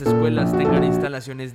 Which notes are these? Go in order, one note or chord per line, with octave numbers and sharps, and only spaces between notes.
A#2 A4
A#1
F#4
A#1 A4
F#4